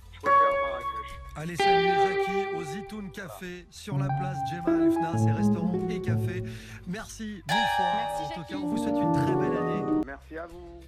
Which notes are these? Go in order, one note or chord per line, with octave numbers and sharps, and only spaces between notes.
C#5
G4
C#3
G5
E4
G#5
A2
G#3
F3
F#4
A2
D5 G5 G#5 A#5
D4
A#3
D4
E3
C#3
F#4
B3
D#5
G3
D#4